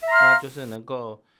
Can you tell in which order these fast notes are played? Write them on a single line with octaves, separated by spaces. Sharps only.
E5 A#5 C6 F6 F5